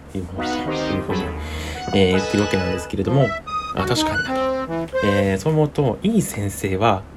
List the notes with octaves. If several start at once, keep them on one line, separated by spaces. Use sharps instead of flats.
B3 D#4 F#4 B4 F5 F#5
D#3 C4 D#4 G4 C5 D#5
F#3 C4 G#4 A4 B5
D#2
F#5
A4 B4 D#5 G#5 F#6 E7
F3
E5
D#6
F#4
D#4
F#6
C4
E3
C5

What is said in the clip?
いうものというふうに、えー言ってるわけなんですけれどもあ確かになと、えーそう思うといい先生は